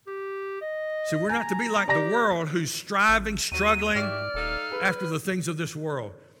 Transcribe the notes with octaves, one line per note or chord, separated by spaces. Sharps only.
G4
D#5
G#5 A#5
G4 D5 A#5 A#6
A1
D#2 F#3 D#7
G#2 F#4 G4 D5 E5 F6
D#1 D#4 A4 F5
G#4 B4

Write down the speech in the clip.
See, we're not to be like the world who's striving, struggling after the things of this world,